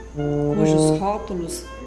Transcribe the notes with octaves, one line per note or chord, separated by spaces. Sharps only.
D3
D#3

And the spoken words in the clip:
cujos rótulos